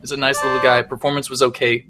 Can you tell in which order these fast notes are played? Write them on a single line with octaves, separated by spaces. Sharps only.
D5 A5 C5